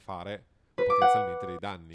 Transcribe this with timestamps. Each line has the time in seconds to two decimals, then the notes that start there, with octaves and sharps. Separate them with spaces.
0.78 B4
0.90 D6
1.02 F#5